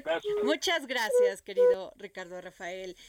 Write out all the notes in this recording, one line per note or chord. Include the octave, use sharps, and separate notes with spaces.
G#4
C#5
B4
B4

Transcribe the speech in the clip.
Muchas gracias, querido Ricardo Rafael.